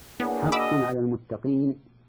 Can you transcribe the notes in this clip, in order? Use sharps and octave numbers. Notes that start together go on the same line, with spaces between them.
A#3 B3 D4 E4 G#4 C#5 F#5
F#4 D#5 F#5 B5 D6 E6